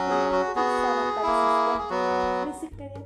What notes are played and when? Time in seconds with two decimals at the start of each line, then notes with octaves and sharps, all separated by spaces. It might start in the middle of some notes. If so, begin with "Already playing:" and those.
Already playing: F#3 C#4 F#4
0.11 G#4
0.32 F#4
0.55 B3 F#4 G#4
1.23 A#3 E4
1.78 G#4
1.90 F#3 B3 F#4